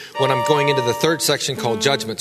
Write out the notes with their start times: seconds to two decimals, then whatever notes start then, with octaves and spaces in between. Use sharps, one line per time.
0.15 D5 A#5
1.55 A3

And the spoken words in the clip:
when I'm going into the third section called judgment.